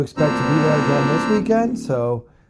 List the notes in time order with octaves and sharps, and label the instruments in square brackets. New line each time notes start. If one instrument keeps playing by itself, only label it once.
[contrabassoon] D1 [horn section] A#2 B3 [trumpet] D4 [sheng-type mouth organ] C5 A#5 E6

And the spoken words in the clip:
expect to be there again this weekend. So